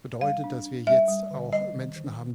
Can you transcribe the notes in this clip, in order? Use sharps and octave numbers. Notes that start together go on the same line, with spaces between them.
G3 F5
D4
D4
G3 E5
G3
D3
G3 D#5
D#3
D#3